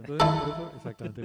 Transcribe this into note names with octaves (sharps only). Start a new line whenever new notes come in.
E4 A4